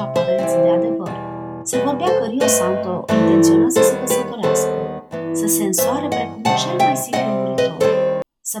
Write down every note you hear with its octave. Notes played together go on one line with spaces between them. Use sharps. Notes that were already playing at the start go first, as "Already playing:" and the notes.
Already playing: C3
C5 E5
C3 E3 G3 C4
E2 B2 G3
E2 B2 G3 B4 D#5
A4 C5
G2 E3 A3 C4 B4 D#5
G2 E3 A3 C4
D#2 D#3 G3 B3 A4 C5
G4 B4
D#2 D#3 G3 B3 A4 C5
G2 E3 B3
G2 E3 B3 C5 E5
D#5 F#5
C3 D#3 G3 C4 F#5 A5
E5 G5
C3 D#3 G3 C4 D#5 F#5
B4 D#5
D#2 D#3 G3 C4 A4 C5